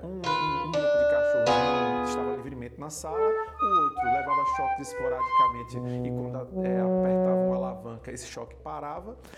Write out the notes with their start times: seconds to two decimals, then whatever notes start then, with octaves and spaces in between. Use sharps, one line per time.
0.24 F4 B4
0.74 D4
1.46 B3 F4 G#4
3.09 A4
3.57 D#6
3.97 F#5
4.28 C6
4.53 G5
4.83 B4
5.18 C6
5.71 B2
6.54 F#3